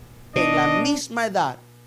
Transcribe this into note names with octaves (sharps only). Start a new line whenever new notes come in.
B2 D4 D#5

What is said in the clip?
en la misma edad,